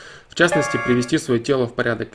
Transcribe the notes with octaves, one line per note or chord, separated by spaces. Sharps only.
C#5 D5 F5 G#5 D6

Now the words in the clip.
В частности, привести свое тело в порядок?